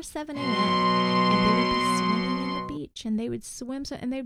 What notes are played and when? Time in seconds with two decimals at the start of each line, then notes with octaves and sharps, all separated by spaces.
0.38 B2 F#3 C6